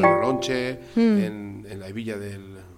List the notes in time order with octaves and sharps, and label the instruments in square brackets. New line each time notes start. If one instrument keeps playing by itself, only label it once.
[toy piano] F4 G4 D5 G5